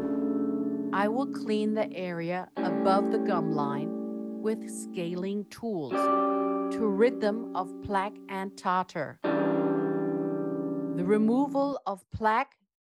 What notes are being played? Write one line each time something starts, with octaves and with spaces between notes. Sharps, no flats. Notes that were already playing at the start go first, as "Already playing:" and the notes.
Already playing: C#3 F#3 A3 D4
A2 G3 C#4
F#3 C#4 G4 D5
F#2 C#3 E3 G3 D4